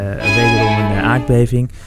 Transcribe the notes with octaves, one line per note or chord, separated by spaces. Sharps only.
C#4 E4 G#4 G#5
A3 E4 A4
D4 G#4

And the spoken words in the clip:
eh, wederom een eh, aardbeving.